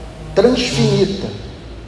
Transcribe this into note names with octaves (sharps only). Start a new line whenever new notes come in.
D#3
C#3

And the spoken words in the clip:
transfinita,